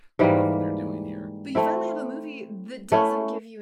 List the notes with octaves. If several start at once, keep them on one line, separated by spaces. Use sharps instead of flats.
G#2 E3 G3 A#3
A3 C4 E4
A3 C#4 E4